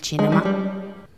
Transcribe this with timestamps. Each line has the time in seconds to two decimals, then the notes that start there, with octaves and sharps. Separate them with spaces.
0.19 G#3
0.32 G3
0.45 G3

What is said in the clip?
cinema?